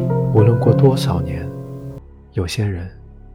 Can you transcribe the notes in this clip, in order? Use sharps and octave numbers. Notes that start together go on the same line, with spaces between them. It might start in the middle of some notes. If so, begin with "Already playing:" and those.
Already playing: C3 F3
A#4
B4
C#3 F3 C5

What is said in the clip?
无论过多少年，有些人